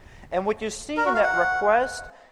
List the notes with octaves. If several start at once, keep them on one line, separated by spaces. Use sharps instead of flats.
A#4
F#4
F5
F#5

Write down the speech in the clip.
And what you see in that request